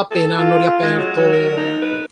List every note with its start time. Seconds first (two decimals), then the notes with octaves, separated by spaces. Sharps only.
0.11 A4
0.38 F4
0.82 G#3
0.97 F#3
1.16 F#3
1.32 A#4
1.57 D#4
1.82 B4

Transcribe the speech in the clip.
appena hanno riaperto